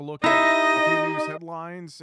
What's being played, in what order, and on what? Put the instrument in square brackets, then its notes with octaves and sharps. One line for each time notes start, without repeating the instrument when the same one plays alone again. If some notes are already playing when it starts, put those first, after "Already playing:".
[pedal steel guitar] D#4 [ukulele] E4 E5 [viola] G4 D#5 [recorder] A#6